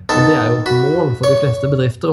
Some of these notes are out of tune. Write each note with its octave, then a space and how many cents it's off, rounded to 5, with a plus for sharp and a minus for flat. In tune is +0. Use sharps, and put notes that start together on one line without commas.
D#3 +0 B3 +15 A4 +0
F#4 +0 B5 +0
C#5 +30 C#6 +0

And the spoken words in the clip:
Og det er jo et mål for de fleste bedrifter